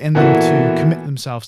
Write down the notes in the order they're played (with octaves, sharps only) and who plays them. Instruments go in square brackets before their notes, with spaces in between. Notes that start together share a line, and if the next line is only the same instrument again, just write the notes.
[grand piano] A#2 E3 B3 E4 F#4 A4